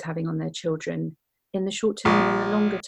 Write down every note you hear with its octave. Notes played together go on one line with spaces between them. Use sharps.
A#1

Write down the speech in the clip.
having on their children in the short term and in the longer